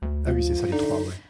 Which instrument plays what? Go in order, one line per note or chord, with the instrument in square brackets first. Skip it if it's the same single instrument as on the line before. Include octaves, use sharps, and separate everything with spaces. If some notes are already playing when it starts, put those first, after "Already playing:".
[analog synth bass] D2
[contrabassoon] F3
[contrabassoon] D3 [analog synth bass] D#4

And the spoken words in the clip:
Ah oui, c'est ça les trois, ouais.